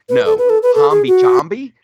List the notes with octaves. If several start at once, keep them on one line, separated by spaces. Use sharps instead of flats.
B4
A4
B4
A4
B4
A4
G#4
F#4